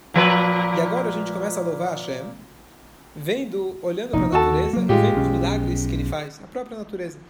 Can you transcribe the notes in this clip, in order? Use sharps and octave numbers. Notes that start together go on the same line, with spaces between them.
A#2 F3 B4
F1 A#1 D#2 D#4
D#2 F#4 A4 A5
F#3 A#3
A2 G#3 F4 G4
B1 C#4